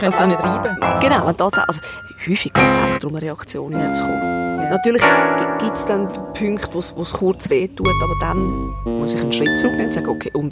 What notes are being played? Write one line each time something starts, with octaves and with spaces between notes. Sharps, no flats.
F#4 A4 E5
G2 F3
F#5 A#5
F2 G#2 E3 E5 C6 D6
F6
C#2 C4 D7
C#2 F5
F2
F#5
E3 C#4 D4 F#4 A#4 D5
G1 C#6
C2
A#2
D#2 A6